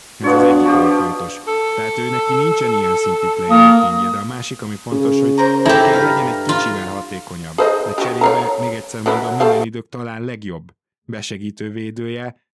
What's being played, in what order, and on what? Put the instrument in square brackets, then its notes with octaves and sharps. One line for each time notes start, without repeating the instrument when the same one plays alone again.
[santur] B3 F4 C#5 [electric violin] D4 F#4
[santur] F3 G4
[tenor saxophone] A4
[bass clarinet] A#3 [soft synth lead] D#6
[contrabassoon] C#3 [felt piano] G#4
[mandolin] A#4 C5 A#5
[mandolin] C4 [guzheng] E4 G4 [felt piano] A4 A#5
[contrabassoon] G2 [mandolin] F5 B5
[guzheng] F4
[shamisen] G#4 C5 D#5
F#4 G4
C#5 F5 A#5
F#3 B3 E4
A3 G4 F5